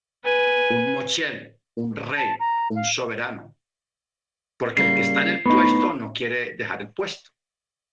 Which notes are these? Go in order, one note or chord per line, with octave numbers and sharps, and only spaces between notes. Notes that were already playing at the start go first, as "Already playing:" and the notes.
B4 G#5
A5
A#5
F5
C#3 G3 A#3 C7
A2 B3 D#4 B5 C#6